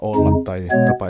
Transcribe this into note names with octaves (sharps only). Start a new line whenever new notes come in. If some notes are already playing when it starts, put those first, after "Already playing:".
F2 C#3 G#3 D#4
B2 G#3 B3 C#5